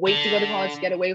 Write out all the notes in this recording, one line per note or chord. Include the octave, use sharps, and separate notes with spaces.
D3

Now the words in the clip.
wait to go to college to get away